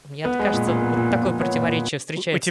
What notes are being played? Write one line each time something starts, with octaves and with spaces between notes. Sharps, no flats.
B3 B4
G#3
A#2
A#2
B3
A#2
A#2
A#2
B3 C#5
A#2
A#2